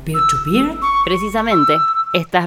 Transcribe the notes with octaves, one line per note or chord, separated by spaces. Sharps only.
E6
C#6
E6